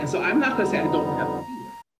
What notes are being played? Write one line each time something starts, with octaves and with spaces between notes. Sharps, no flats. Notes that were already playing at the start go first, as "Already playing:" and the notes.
Already playing: F2 D3 G3 B3 D#4
A#5
F2 D3 G3 B3 D#4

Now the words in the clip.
And so I'm not going to say I don't have fear.